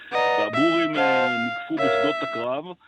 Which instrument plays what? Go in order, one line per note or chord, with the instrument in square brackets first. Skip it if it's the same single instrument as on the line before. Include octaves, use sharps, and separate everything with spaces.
[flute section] B4 D5 F#5 A#5 [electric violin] D#5
[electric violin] E5
[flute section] C5 D#5 F#5 A5 [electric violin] F5
[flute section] A#4 C#5 F5 [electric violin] E5